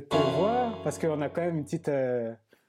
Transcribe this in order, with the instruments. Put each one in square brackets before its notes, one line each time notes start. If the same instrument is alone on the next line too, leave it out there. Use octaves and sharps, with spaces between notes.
[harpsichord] F#2 D3 E3 F#3 C#4 F4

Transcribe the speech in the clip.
te voir parce qu'on a quand même une petite. euh,